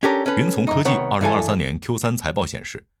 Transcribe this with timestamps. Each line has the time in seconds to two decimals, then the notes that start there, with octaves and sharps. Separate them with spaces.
0.03 C#4 D4 G4 A4 A#4 C#5
0.26 C#4 A4 B4
0.67 F#2 D#4
0.85 C2 D#3 B3 C#5
1.21 G2 E3 A4 G#5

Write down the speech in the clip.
云从科技二零二三年 Q 三财报显示。